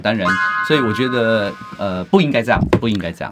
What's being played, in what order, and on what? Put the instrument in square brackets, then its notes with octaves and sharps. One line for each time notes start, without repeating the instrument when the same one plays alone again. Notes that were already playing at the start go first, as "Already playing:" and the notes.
[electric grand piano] C6 D#6 F6 F#6 G#6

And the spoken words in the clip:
当然，所以我觉得呃，不应该这样，不应该这样。